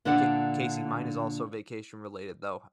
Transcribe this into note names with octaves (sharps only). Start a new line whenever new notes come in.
A#2 D3 D4 A4 D5 F#5